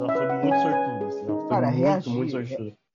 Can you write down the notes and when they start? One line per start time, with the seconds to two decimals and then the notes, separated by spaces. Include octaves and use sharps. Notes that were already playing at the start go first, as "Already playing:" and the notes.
Already playing: C#4
0.08 E5
0.15 B4
0.30 F#5
0.43 C#4
0.51 G#5
0.71 B4 G#5
1.01 G#4
1.29 D#4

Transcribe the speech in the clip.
Ela foi muito sortuda, assim. Ela foi Cara, muito, reagir, muito sortuda.